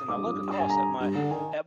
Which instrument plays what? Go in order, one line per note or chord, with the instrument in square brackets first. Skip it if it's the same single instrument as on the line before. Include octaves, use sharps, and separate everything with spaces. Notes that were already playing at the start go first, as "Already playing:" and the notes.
Already playing: [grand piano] D#6
[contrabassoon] G#2 [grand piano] D6
[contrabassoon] G2
F2
G2
[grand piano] G#5
A#5
[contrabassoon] G2
D3
[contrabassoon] D#3 [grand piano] G#5